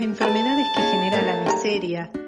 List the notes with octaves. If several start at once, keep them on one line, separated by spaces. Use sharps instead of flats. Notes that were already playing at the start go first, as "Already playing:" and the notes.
G#3 A4 B4 A5
C#4 D#4 F4 G#4
F#3 A3 A#3
G3 C5 A#5